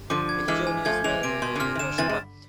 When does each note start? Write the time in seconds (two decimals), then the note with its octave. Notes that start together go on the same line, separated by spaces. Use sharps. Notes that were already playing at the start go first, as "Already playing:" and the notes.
0.10 D3 F3 D6
0.29 G#6
0.48 E3 G#3 F6
0.67 G#5
0.85 F3 A3 G#6
1.04 E3 G#3 F7
1.23 C3 D7
1.42 B2 C6
1.56 D3
1.60 C3 F6
1.75 E3
1.79 D3 E7
1.98 C3 E3 A6
2.09 G#3